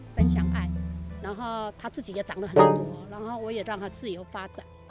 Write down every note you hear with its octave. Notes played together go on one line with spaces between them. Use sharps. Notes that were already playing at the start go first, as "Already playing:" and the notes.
D#2 F3 B3
D3 F#3 G3 D#4 G#4